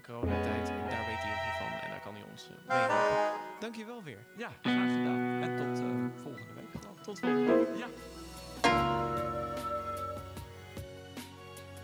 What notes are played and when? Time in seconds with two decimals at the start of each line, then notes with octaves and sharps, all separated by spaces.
0.23 F2 G#3 B3 C#4
0.89 E5 G5 A#5
2.70 C4 F5 G5
2.89 G#3 D#4 B4 D5
3.17 G#4
4.66 B2 B3
7.23 B3 G#4
7.47 A#3 E4 C5
8.64 C#2 D#3 A#3 F4 A#4 D5 E6